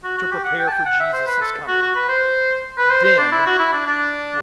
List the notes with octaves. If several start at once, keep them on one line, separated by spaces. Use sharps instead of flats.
F#4
F#4
G4
F#5
G5
A5
G5
F#5
E5
C5
B4
A4
F#4
F#4
B4
C5
B4
C5
C5
D4
E4
F#4
E4
D4
D4